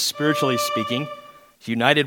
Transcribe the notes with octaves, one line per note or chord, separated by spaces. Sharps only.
D5